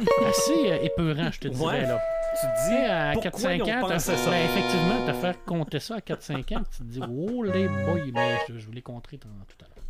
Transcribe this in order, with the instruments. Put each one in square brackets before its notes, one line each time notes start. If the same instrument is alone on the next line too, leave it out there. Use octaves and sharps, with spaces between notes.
[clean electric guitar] A#4 C#5
[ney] E5
[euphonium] B2 [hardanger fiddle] F4 A#4
[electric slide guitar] G2 [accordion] C#5
[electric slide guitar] A#4 B4 D#5 [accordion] C#5 G#5 A#5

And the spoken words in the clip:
assez euh, épeurants, je te dirais. Ouais. Là. Tu te Tu dis sais, à pourquoi 4-5 ils ont ans, pensé ça? ben, effectivement, te faire compter ça à 4-5 ans, tu te dis, oh les boys, mais je, contré dans- tout à l'heure.